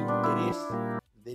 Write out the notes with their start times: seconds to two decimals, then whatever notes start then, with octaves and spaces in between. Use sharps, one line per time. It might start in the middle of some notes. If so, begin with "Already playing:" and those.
Already playing: A#2 G3 B3 F4
0.08 D4
0.23 E4
0.70 A#2 G3 A#3